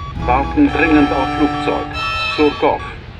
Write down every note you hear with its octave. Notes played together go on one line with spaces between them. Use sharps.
B1 E2 C4 G#5
D3 G5
D#5 A5 E6